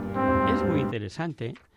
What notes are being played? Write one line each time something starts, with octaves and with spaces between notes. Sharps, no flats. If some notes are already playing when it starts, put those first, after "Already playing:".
Already playing: G2 A#2
G#2 C4
G2
G#2
G2
G#2